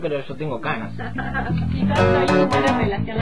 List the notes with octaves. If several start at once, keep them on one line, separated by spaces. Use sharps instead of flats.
B2 F#3 A#3
D3 F#3
D2 C#3
D#2 B3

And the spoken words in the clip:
pero yo tengo canas. Quizás ahí sumar en relación